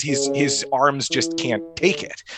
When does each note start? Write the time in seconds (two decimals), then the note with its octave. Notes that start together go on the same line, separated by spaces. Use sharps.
0.08 C#3
0.25 C#3
1.10 E3
1.80 D3